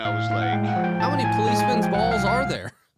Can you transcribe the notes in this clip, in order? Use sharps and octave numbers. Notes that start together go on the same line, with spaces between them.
A2 F5
A2 F5
F#5
G#3 G5
F#5
F3
G5
A2 A5
A2 G#5
G#3 G#5
G#5
F3
G5
C2 F#5
F5
C2
F5